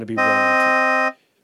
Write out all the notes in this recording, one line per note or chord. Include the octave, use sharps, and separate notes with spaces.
C4 D#5